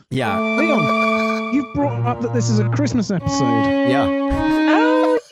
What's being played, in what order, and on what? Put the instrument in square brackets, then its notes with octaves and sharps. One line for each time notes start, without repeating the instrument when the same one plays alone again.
[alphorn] A3 [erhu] D6
[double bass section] A#2
[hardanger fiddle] C#4
D#4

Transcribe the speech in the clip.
Yeah Leon, you've brought up that this is a Christmas episode. yeah. Oh,